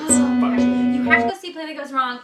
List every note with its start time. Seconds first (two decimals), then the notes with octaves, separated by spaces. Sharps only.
0.09 B3
0.58 B3
1.06 A#3